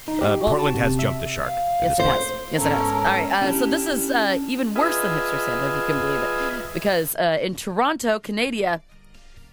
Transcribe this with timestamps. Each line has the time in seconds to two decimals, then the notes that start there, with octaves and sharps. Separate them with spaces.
0.08 D#4
0.21 G4
0.41 F#4
0.59 A5
0.75 C3
0.99 E5
1.46 F5
1.99 C5
2.58 G#2 B3 C#4 A4 A#4
3.42 C#4 D4 E4 G4
4.76 F4 G#4 B4 D#5 E5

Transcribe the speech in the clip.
Uh, Well- Portland has jumped the shark. Yes, it point. has. Yes, it has. All right. Uh, so this is uh, even worse than hipster Santa, if you can believe it, because uh, in Toronto, Canada,